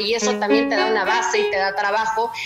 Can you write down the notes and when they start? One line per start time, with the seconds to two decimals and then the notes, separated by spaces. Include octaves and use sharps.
0.22 G#3
0.50 C#4
0.77 F#4
1.06 F#4
1.35 G#4